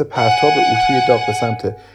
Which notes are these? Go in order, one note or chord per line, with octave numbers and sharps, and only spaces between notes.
F#5 G#5